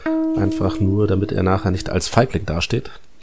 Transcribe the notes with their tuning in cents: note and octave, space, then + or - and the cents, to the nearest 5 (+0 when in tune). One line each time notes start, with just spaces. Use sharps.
D#4 +45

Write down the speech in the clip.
Einfach nur, damit er nachher nicht als Feigling dasteht.